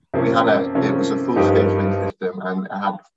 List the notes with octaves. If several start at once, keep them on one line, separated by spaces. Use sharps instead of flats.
C3 F3 A#3 C#4
C3 F3 A#3 C#4
G2 F3 A#3 D#4 G4